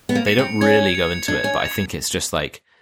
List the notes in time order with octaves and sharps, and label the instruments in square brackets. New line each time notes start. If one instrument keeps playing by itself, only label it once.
[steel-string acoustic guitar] B3
A#3
[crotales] C#7 F7
[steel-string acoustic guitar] C4
[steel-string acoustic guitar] C#4 [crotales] G#6
[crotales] C#7 F7
[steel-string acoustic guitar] D4 [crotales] G#6
[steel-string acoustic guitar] C#4
[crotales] C#7 F7